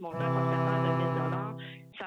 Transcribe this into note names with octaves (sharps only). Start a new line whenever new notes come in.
C3 E3